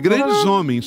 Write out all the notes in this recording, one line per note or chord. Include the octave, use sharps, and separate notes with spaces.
G#3
C#4
G#4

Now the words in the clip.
grandes homens